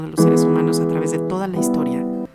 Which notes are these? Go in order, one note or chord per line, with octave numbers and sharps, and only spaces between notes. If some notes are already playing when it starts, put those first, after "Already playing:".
E3 G#3 B3
G3 B3 E4